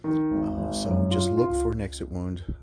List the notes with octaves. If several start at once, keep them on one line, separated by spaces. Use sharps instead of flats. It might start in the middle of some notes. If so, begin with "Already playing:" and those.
D#3
G#1
G#1
F#2
F4
F4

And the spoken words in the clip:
Uh, so just look for an exit wound.